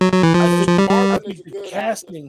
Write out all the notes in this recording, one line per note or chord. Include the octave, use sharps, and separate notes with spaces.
F#3
F#3
E3
F3
F3
G3
G3